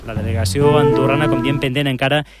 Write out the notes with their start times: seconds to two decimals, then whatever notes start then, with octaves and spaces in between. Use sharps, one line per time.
0.16 F#2
0.61 B2 A#3 A4
0.91 E4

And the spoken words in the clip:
La delegació andorrana, com diem, pendent encara